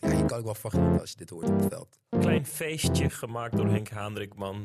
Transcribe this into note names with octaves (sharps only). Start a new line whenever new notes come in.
D#2 D#3 G#3 C4 E4
F2 C#3 F3 A3
G2 E3 G3 A#3
G2 D3 F3 A#3
F2 C3 E3
G#2 E3 G3